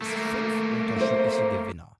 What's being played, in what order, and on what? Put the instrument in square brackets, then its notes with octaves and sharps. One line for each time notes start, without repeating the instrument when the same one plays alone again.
[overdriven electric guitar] A3 A#3
[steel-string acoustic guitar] C5 E5